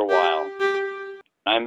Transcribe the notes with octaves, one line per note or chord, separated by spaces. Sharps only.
G4
G4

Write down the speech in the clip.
a while. I'm